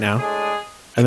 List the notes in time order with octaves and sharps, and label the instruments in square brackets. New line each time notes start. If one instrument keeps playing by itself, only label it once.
[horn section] A2 G#3 D4 G#4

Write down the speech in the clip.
now and okay.